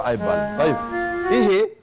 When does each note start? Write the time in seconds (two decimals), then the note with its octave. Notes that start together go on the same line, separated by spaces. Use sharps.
0.18 G#3
0.53 A#3
0.87 F4
1.22 F#4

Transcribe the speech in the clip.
አይባልም። ይሄ